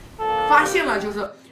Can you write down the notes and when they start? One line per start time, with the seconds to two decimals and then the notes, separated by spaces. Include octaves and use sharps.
0.20 D3 F3 A#3 A4
0.59 G4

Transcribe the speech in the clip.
发现了，就是